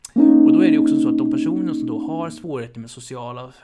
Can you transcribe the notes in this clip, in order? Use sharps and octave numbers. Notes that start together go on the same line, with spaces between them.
A#3 C#4 D#4